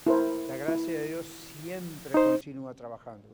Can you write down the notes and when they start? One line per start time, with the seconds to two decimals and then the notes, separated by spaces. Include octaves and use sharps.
0.06 E4 A#4 C5
0.68 E4
2.14 D#4 C5